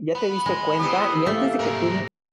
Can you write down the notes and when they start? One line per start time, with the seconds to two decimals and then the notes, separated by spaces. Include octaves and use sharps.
0.15 B3 B4
0.46 G#3
0.79 E2 C3 G4 D#6
1.26 A3 A#3
1.59 G#2 C3 A#4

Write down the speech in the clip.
ya te diste cuenta y antes de que tú